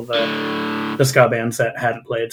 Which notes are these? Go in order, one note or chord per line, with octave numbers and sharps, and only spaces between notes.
A2 D3